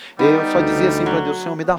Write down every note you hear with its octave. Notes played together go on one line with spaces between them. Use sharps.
G3 B3 D#4
D2
F#3